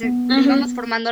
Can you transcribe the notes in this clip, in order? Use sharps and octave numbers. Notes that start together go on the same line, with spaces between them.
B3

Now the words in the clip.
uh íbamos formando